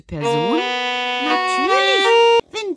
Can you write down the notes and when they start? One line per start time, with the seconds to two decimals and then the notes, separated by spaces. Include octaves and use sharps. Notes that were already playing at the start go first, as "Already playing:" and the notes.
0.21 A#3
0.57 B3
1.31 F#4
1.68 G4
2.05 A#4